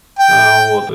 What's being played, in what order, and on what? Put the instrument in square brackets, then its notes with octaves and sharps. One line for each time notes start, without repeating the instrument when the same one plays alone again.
[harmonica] G5